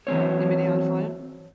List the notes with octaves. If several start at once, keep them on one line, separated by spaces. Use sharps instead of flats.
E3 F#3 C4 C#5